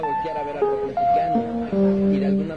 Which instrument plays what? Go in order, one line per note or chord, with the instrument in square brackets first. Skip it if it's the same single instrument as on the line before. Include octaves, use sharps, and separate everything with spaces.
[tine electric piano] A5
G#4
F5
A#3
G3